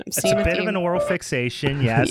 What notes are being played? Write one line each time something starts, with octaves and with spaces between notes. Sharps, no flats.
E5
D5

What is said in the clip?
I'm It's seeing a a, bit theme. of an oral fixation, yes.